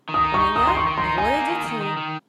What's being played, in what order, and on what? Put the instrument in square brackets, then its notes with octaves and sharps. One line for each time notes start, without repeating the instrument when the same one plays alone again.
[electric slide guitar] D#3
[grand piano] D#6
[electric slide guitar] D#4
[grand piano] C#6
[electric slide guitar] D#4
[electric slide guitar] D#3 [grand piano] D#6
[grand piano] C6
[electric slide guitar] D#3
[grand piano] C#6
[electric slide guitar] D#3
[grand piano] C6
[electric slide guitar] D#4
[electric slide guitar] D#4 [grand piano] G#5
[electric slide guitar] A#3
D#3
D#3
D#3
D#3